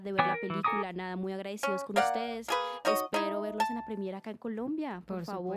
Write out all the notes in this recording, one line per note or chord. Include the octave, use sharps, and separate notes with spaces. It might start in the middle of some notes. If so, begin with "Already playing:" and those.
E3 B3 C#5 G#5 D6
A#4
E3
A4 G#5 A#5 D6 D#6
C#4
A#3 D5 F5 F#5
A#3 G#4 B4
D#4 F#4 C#5 D#5
D#4 E4
A5